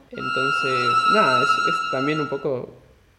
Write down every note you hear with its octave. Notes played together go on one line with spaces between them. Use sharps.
E6 F6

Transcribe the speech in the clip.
Entonces, nada, es, es también un poco